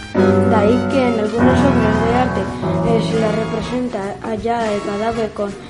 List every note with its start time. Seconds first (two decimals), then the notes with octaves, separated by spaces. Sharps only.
0.15 G2 F#3 B3
1.38 F#1 E2 B2
2.62 F#1 F#2 E3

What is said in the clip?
De ahí que en algunas obras de arte eh, se la representa allá el cadáver con